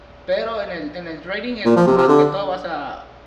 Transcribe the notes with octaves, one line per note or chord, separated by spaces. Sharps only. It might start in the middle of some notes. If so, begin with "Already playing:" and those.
A#2
F3
C3
C3
D3